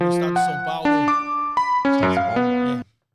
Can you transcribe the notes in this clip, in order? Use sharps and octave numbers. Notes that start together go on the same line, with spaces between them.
F3
F#5
D4
D6
B5
C#4
F#2
F5
B3